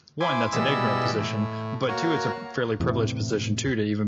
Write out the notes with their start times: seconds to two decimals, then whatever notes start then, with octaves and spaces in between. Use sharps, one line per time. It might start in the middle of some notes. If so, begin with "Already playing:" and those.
0.20 E4 C5 G#5 D6
0.53 B2 E3 G3 G#3 E6
1.18 A2
1.89 A#3 F#4 C#5
2.80 E2 A2 C3 E3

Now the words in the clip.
One, that's an ignorant position, but two, it's a fairly privileged position too to even